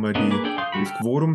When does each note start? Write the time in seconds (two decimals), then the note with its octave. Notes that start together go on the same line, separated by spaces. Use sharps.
0.15 C#3 A#3 B3 D4 D#5
0.30 A#3 G#4 B4 D6
0.44 D4 G#4 A4 D5 G5
0.58 F5 C6 D#6 G6
0.72 D3 G3 F#4 B5
0.86 A4 G5 F6